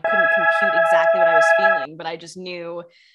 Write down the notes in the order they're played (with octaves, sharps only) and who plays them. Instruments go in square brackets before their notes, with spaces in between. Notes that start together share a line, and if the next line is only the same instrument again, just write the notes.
[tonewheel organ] E5 G#5